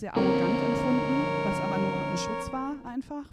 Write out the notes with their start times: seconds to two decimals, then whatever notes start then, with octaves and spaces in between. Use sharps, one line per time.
0.16 D3 F3 A#3 C4 C#4 A#4 C#5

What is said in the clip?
sehr arrogant empfunden, was aber nur ein Schutz war einfach